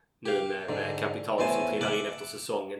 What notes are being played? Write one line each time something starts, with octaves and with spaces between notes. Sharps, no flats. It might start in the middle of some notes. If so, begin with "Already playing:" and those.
G4 F5
G#2 D3
E2 A2 C5 G#5 A5
E5 F#5 A5 D6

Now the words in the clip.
nu med, med kapital som trillar in efter säsongen.